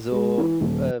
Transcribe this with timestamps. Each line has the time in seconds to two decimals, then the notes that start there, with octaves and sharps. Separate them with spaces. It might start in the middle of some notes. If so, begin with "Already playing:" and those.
0.12 G#3
0.38 E3
0.61 D#1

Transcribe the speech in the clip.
so äh,